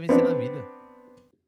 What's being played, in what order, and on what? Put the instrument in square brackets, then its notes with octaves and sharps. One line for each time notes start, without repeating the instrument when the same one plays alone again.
[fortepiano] B3 C4 D4